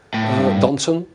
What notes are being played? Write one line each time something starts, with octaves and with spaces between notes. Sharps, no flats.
A2
G2